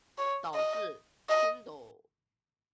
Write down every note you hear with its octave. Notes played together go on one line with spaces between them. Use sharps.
C#5
D#5
D#5